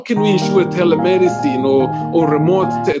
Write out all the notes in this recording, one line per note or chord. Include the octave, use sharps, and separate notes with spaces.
D#3 G5 A#5
G3 A#3
D#3
G3 A#3
A#5
A#2 F5 G#5
D5 F5
G#3
F5 G#5
A#2 F5 G#5
G#3
D#3 F5 G#5
A#3
D#3 F5 G#5
A#3
A#2 F5 G#5